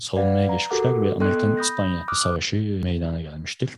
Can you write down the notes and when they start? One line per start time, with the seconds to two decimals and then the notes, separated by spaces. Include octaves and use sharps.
0.16 B4 D5 F5 F#5 G#6
0.49 A#5
0.70 F#4 G4 A4 A#4 F#5 D6
1.20 B3 A4 D#5 G5 C6 F#6
1.57 B5 D#6 G6 A#6
2.08 D6 D#6 F6 F#6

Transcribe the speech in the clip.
savunmaya geçmişler ve Amerikan-İspanya Savaşı meydana gelmiştir.